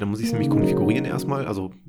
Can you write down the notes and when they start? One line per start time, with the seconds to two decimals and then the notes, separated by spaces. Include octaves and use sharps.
0.23 A#3
0.33 D#3
0.42 C#3
0.52 D#4
0.62 F#3